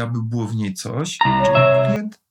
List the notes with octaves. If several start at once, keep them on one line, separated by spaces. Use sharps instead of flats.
C2 A#5
C#5
C3 E5